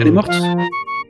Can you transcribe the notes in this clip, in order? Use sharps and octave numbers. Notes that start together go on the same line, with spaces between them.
F3 F5
A5
A#5
C#6
C#6